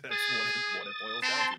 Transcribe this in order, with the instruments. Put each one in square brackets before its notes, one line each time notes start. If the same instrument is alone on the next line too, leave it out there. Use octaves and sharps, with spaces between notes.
[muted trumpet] G#4 [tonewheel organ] D#6 A6
[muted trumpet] C4 [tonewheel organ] A5 C6